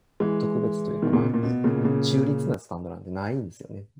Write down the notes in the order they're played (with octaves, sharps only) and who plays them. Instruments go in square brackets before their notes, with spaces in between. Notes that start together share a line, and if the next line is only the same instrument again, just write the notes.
[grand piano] E3 G#3
B2 D#3
A#2 C#3
B2
A#2
B2
A#2 C#3
B2
A#2 C#3